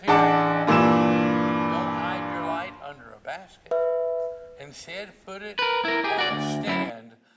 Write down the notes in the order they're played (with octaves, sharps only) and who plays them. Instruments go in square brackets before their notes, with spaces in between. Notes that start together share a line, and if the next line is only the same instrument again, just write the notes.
[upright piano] A1 D4 G#4 F#5 A5 D6
G2 A#2 E3 D4 E6 E7
[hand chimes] B4 E5
[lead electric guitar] A#4 B4
E4 A#4
G4 G#4
F#4 D5
D2
F#2 E4